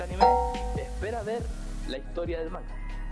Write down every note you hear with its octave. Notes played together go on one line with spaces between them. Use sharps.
B4 F#5 G5 A#5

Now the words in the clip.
anime, espera ver la historia del manga.